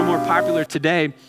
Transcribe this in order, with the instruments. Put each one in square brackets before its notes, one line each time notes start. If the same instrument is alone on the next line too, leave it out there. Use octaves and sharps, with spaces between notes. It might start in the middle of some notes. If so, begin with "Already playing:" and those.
Already playing: [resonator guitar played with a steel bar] B2 G#3 D4 G4
[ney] F5
D#5